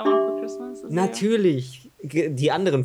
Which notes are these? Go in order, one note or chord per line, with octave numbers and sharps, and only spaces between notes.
D4 G4 E5 C6 D6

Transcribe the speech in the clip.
Want for Christmas. Natürlich, hier. die anderen